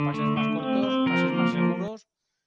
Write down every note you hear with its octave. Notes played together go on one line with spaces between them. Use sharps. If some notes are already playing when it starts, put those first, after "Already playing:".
Already playing: D3
A3
A3
C4
C4
F3 A#4
A#3
F3